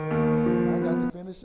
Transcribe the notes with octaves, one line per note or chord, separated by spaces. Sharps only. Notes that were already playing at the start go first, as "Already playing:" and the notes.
Already playing: D#3
D#2
F3
B3